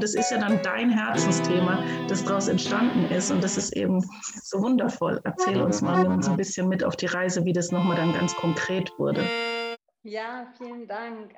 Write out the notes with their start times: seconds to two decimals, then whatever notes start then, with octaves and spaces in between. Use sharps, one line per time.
0.17 B4 C#5 F#5
0.48 G#3 C#5 E5
1.14 C3 E3 B3 B4
2.66 G3 G#3 B3
5.39 F#4
5.51 B2
5.63 G#2
5.80 C#3
5.92 F#4
6.04 F#2
6.20 C#3
7.72 F4 A4
9.14 A#3 F5